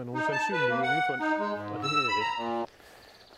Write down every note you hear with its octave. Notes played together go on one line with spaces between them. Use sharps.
D#4
A5
B4
A#3
F#5
D#4
G#3
G#2
E6
B5
A#5
A#2